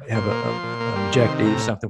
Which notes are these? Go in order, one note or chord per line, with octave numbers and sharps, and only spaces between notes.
A#2 C6
A#3
F3
A#2
A#3
G3
D#3
C3
A2 A#5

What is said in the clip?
have a, a, an objective, something